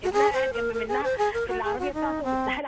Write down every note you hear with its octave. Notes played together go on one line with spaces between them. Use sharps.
F#4
G#4
C5
A#4
A#4
G#4
C5
G#4
A#4
F#4
G#4
F#4
D#4
C4